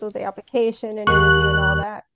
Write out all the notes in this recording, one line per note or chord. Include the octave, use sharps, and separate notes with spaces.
D#2 C#6 F#6